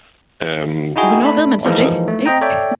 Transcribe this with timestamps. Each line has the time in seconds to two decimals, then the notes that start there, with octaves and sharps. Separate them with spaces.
0.96 D#4 E4 F#4 G#4 G5
1.22 A3 D4 B5
1.65 E3 F3 G#3 A#3 D#4
2.08 A3
2.26 C4 C5 D#5 G5 A#5
2.41 A4 C#5 D5 E5 G5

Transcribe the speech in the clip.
Øhm, og hvornår ved man så altså, det, ikke?